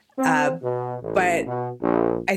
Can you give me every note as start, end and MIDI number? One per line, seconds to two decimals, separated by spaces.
0.18 0.53 60
0.62 0.96 47
1.03 1.42 33
1.46 1.70 47
1.81 2.20 34